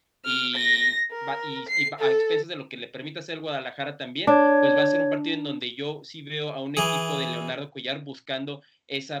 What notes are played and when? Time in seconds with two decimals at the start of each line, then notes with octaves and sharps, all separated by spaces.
0.25 F6
0.56 A#6
1.11 A#4
1.69 C7
1.99 A4
4.27 D4 C#5
6.77 E3 G#4